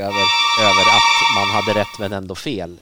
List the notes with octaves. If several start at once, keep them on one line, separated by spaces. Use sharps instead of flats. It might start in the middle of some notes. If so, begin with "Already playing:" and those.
A#5 C#6 D6 E6